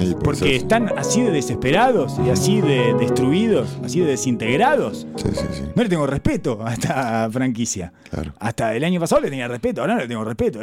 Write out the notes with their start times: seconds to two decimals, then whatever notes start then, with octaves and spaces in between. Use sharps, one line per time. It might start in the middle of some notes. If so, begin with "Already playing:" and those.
Already playing: G#2
0.11 D#3 G#3
0.34 C#2
0.57 C#3 F#3
0.80 D#2 D#5
0.91 C#5
1.02 C#3 G#3 B4
1.14 G#4
1.25 D#2 F#4
1.48 D#3 G#3
1.71 D#2 G#4
1.94 C#3 G#3
2.17 C#2 F#4
2.40 C#3 F#3
2.62 C#2 G#4
2.78 B4
2.86 B2 G#3
2.93 G#4
3.08 F#2 F#4
3.32 F#3
3.54 C#2
3.77 B2 G#3
4.00 G#2 G#4
4.22 F#3
4.46 D#2 B4
4.69 D#3 G#3
4.92 D#2
5.15 D#3 G#3
5.37 C#5